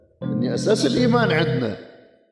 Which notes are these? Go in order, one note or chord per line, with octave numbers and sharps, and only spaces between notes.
C3 F3 G#3 B3 D4 C5
C2 C3 E3 A3 C4 A#4
A#4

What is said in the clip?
أن أساس الإيمان عندنا.